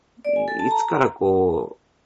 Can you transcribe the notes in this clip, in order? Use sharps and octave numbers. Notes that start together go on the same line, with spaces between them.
D5
G#5
A4
A5
A#5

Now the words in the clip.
いつからこ